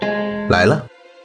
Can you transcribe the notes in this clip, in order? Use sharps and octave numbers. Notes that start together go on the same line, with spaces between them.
G#3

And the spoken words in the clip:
来了。